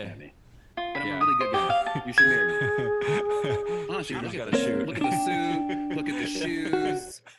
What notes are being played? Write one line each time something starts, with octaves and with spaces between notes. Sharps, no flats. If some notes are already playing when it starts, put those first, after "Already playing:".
F4
B5
D#6
C5
G4
F5
A5
G#4 G#6
A#3 C4 A#4 C#5
D4 G5
F#4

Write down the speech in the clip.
just met me but i'm Yeah. a really good guy you should marry me Honestly, look at shoot. Look at the suit. Look at the shoes.